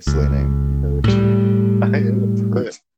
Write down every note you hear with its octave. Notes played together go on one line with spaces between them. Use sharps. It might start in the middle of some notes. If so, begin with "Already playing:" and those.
C#2
A2 G3